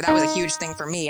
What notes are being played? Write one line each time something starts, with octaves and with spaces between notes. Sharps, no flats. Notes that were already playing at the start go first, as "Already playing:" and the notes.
D#4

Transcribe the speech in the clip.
That was a huge thing for me.